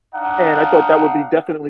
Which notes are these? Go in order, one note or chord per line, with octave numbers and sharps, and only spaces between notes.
D4 D#4 F5 F#5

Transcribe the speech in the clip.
And I thought that would be definitely